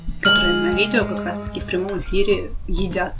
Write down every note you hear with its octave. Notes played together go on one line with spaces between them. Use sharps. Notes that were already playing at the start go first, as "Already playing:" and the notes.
G#3 F6 F#7